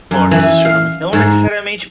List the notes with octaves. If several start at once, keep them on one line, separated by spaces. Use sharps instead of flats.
F#2
E3
F5
G#2